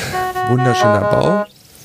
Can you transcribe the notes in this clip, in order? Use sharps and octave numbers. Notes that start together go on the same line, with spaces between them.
F#4
F#4
F#4
G#3
G#3
G#3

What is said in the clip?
Wunderschöner Bau.